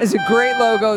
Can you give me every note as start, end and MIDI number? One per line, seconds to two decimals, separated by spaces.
0.17 0.79 79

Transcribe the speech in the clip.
It's a great logo.